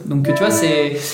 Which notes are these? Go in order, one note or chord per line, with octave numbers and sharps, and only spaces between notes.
E4 D5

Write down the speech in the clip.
Donc tu vois, c'est,